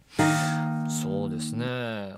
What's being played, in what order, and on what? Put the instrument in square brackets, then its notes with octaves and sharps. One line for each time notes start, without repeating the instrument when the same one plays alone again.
[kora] D#3 A#3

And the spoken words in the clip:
そうですね。